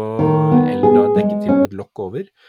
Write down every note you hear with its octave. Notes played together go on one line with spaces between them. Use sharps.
D#3
B3
G#4
G#3
C#4